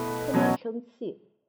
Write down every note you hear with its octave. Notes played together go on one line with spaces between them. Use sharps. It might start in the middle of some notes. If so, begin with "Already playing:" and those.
Already playing: B2 A3 E4 B4
B2 F#3 C#4